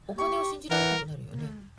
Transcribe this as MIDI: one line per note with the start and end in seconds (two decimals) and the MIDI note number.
0.18 0.56 67
0.18 0.50 85
0.70 0.96 52
0.70 1.01 70
0.70 0.95 78